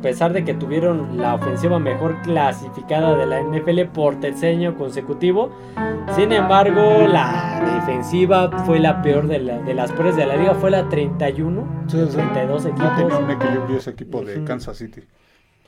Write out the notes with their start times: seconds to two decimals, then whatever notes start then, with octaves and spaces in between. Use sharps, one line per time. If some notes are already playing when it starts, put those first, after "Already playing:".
Already playing: F3 A#3
0.27 A2 E3 A3 C#4
1.19 A2 F3 G#3 D4 D5
1.42 C#4 C#5
1.64 C#4 C#5
1.87 C4 C5
2.10 A2 F#3 B3
3.02 F2 C3 D#3 A#3 A#4
3.94 D3 G3 A#3 C#4
4.86 B2 G3 B3
5.77 F2 C3 D#3 A3 A4
6.08 G3 G4
6.30 F4
6.38 F#3 F#4
6.69 C#3 E3 F3 A3 C4 F4
6.90 E4
6.99 F3 F4
7.30 F3 F4
7.52 E4
7.60 G2 D#3 F3 G#3 B3 F4
8.52 E2 C3 F3 F#3 F#4
9.43 D3 F3 A#3 C#4
9.90 B4
10.01 A#4
10.12 A4
10.24 G#4
10.35 F2 D3 F3 G3 A#3 G4
11.27 E2 C#3 E3
12.18 C#3 F3 G#3 A3 C4 G#4
12.80 B3 B4
13.10 A#2 G3 B3 C#4 C#5
13.41 C4 C5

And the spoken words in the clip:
pesar de que tuvieron la ofensiva mejor clasificada de la NFL por tercer año consecutivo. Sin embargo, la defensiva fue la peor de, la, de, las peores de la liga, fue la 31, 32 equipos. No tenía un equilibrio ese equipo de Kansas City.